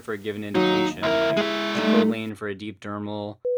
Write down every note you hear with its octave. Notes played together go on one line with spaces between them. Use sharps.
D#2 F#3 D#4
D2 E4 A#4
G#3 G#4 E5
G3 A3 D#4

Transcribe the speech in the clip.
for a given indication, like Prolene for a deep dermal,